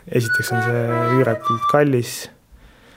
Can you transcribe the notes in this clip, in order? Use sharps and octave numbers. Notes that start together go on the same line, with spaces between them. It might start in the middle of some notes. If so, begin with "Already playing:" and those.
F#6
F#4
C#5
E4
D#5
D6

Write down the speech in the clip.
esiteks on see üüratult kallis.